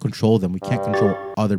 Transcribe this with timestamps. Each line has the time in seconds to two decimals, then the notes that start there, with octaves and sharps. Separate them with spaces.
0.62 G2
0.94 G4 C#6 A6